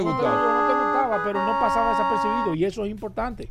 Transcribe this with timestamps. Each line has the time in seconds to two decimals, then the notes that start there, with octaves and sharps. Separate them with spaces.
0.05 C4 C6
0.24 D4 G#4
1.11 G#4 B4
1.34 C#4 A#5